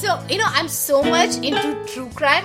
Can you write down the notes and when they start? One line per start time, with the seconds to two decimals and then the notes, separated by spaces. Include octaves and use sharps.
1.03 B3 E4 A#4 E5
1.52 G#4 A4 G5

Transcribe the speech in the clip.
So, you know, I'm so much into true crime.